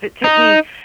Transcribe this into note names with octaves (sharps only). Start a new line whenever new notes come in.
D#4